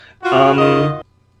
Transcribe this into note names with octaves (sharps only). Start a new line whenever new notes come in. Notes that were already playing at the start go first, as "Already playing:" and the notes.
F4 F#4
D#3 F4 D#5